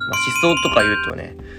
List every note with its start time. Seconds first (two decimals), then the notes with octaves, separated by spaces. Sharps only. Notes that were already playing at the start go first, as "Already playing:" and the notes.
Already playing: F6
0.13 C6 D7
0.36 C6 D#7
0.50 F7
0.57 C6
0.65 F7
0.79 F6 G6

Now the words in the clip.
まあ、思想とか言うとね、